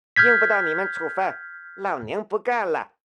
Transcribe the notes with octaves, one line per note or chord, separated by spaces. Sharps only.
F6 G6 G#6 B6